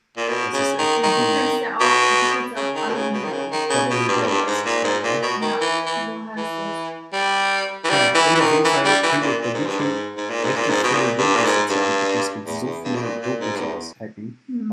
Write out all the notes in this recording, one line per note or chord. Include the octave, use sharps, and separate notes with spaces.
A#2
B2
C#3
D#3
D#3
B2
C#3
D#3
B2
C#3
B2
D#3
C#3
D#3
C#3
B2
G2
E2
G2
G#2
A#2
G#2
A#2
B2
D#3
E3
E3
E3
G3
E3
G3
E3
E3
D#3
E3
G3
E3
A#2
A#2
G#2
G2
G#2
G#2
A#2
G#2
A#2
G#2
B2
A#2
G2
A#2
G#2
G2
E2
E2
G2
B2
A#2
A#2
G#2
G2
E2